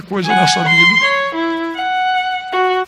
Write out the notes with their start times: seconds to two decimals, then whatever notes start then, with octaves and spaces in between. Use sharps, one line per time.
0.25 F#5 G#5
0.65 C6
1.02 C#5
1.35 E4
1.75 F#5
2.52 F#4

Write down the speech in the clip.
coisa nessa vida.